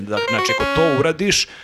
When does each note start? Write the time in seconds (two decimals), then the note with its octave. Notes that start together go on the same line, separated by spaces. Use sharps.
0.17 A#4
0.27 C5
0.38 F#4
0.49 C5
0.60 C#4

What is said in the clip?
Da- Znači, ako to uradiš,